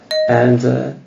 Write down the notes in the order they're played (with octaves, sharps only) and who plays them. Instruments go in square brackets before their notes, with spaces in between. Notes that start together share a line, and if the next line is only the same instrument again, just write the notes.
[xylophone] D#5